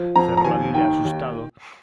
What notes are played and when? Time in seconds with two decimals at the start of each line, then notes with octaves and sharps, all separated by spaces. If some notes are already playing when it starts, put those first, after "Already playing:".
Already playing: F3
0.16 F2 A#5
0.37 A#5
0.44 D#2 G#5
0.74 D#3 G5
1.05 D#2